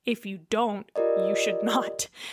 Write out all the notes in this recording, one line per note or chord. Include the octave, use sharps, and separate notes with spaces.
F4 G4 A#4 D5 D#5